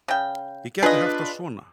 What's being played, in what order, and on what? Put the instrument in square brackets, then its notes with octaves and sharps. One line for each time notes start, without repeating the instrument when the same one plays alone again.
[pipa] C#3 G5
[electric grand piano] D4 F4 B4 [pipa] G#4 D#5